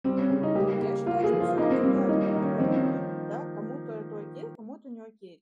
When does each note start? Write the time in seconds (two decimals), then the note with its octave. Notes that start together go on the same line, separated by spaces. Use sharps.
0.04 G3 C4
0.18 C#4
0.30 C#3 C#4
0.43 D#4
0.55 A#3 G4
0.82 A#3
1.06 A#3 F4
1.24 G#4
1.32 F3
1.40 F4
1.58 A#3 D#4
1.70 C4
1.83 G3 C4
1.96 C#4
2.08 D#3 D#4
2.26 D#4
2.35 D#3
2.42 C#4
2.59 F3 C4
2.67 D#4
2.73 C#4